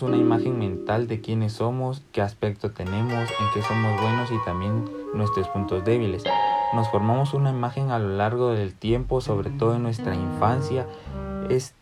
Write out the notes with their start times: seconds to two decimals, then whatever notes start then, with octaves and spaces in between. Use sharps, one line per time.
0.06 G3 C#4 D#4 F4 G4 D5
2.86 A#4
3.09 G4 A#4
3.28 C#5
3.61 G4 A#4
3.98 A#4 B4
4.34 C#6
4.47 C#6
4.62 C5
4.75 D4
4.92 B4
5.05 G#4
5.23 C#6
5.40 F5
5.56 D#4
5.71 D5
5.89 D4
6.04 G#4
6.26 C5 C#5 G5 G#5 A#5
8.88 F#1
9.26 D3
9.47 C#3
9.99 D#3 B3
10.37 G2
11.06 C#2 G3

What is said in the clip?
una imagen mental de quiénes somos, qué aspecto tenemos, en qué somos buenos y también nuestros puntos débiles. Nos formamos una imagen a lo largo del tiempo, sobre todo en nuestra infancia, este